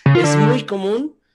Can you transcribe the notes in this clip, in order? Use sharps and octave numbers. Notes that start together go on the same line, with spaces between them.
C#3
F4
D3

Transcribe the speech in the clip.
Es muy común